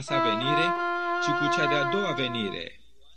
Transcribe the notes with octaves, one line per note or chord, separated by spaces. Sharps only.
E4
F4
F4